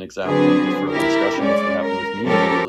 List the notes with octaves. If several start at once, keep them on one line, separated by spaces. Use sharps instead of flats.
D3 F#3 C4 D4 G#4 B4
E4 G4 A#4
G#3 C#4 D5
A#4
F3 G#3 C#4 G4 A4 A#4